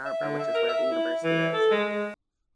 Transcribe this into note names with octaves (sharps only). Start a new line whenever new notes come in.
E5
D3
E5
A#4
E5
E4
E3
A4
G#3
G#3